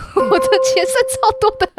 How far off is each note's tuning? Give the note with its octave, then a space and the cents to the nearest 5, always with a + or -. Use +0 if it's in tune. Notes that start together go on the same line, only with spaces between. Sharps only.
C5 +0 C6 +15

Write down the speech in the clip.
我的钱是超多的。